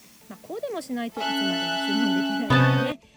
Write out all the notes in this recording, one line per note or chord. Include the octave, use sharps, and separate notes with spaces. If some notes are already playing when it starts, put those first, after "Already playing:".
C#4 A4 E5 F#6
C3 B3 C#4 C5 D#5 A5